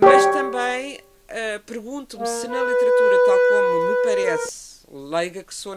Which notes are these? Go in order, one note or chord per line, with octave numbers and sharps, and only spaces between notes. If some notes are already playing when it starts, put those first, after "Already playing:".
G4 C#5
A#3
B4
A#4